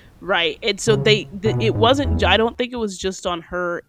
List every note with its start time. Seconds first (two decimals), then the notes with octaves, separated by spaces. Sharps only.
0.87 C#3
1.46 B2
1.75 G#2
2.05 E2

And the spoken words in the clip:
right and so they the, it wasn't i don't think it was just on her